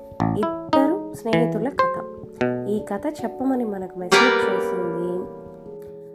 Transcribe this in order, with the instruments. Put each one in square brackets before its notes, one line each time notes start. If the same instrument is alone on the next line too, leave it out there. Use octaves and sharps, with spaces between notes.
[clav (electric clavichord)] A1
E4
D#4
E3
C5
B2
[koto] G3 A#3 B3 A#4 B4 D5